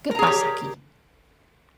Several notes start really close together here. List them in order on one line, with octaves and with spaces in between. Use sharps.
A#4 A#5 G#4 C#5 G4